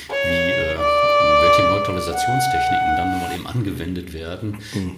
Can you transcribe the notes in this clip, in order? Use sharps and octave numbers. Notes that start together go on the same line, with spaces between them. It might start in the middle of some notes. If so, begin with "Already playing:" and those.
C#5
D5
F#5